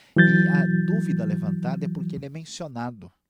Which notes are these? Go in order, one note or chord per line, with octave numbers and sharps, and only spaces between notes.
E3 F#3 G6 A6